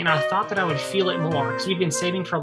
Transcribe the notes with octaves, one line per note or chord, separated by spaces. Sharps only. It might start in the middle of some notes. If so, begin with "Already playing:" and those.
F#3 D#5
D#3
D3
C3 D#5
D5
C5
D5
A#2 C5
A#4
C5
C5